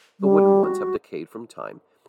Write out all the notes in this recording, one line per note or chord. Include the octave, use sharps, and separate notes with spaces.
G3
F#4